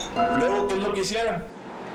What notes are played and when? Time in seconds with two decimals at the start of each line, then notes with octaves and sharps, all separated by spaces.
0.16 B3 B4 F5 E6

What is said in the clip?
Luego, ¿qué es lo que hicieron?